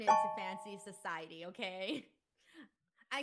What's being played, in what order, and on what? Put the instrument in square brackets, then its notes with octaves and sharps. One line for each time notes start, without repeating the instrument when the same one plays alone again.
[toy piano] D#5 G#5 A5 C#6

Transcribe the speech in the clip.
into fancy society, okay? I